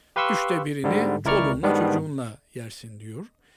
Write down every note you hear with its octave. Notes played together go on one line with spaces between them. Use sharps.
G4 B4 F5 C6 C#6 E6
G#2 D3 G3
C#2 E4 A#4 D5 C#6 F6
G#2 D#3 G3 B3 D4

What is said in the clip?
Üçte birini çoluğunla çocuğunla yersin diyor.